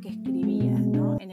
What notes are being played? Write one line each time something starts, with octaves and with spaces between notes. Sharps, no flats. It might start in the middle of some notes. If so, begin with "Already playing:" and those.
Already playing: F#3
A3
C4
G#3
B2
G#3
B2 D4